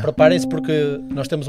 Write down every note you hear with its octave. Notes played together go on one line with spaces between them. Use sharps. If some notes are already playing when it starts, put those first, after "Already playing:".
C4
C#4